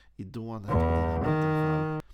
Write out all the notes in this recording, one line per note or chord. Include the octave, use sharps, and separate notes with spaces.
E2
D#3